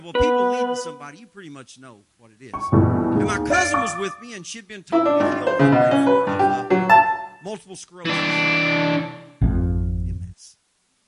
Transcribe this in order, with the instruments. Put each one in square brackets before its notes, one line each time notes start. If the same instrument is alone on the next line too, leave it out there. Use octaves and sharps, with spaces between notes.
[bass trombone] B3 [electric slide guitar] B4
[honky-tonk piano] C#6
A#1 B2 E3 G3 A3
D#2 G#4
D5 F5 A6 D7
D6 D#6
[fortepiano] E4
D4
G#1
C5
C#3
B2
C#4
B4
G2
G4
F#3
A5
[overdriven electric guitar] E3 D4
[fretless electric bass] G#1 F2